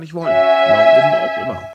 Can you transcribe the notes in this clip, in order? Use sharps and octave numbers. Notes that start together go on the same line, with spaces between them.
C#4 F#4 E5 G#5